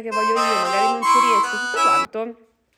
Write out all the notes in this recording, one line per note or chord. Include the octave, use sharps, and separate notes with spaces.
C5
A3 C4 D#5
C4 G4
E4 C6 C#6
B3
C#4 E4 E5